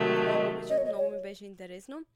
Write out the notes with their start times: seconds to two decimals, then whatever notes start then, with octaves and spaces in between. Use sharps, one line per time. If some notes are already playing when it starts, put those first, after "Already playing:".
Already playing: C3 D#3 F#3 A3
0.27 D#5
0.70 D#5
0.78 C#5
0.85 D#5
0.98 C#5